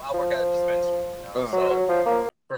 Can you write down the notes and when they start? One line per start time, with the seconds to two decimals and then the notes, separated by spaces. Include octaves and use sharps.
0.14 F3
1.53 F#3
1.70 F#3
1.88 F3
2.06 A#3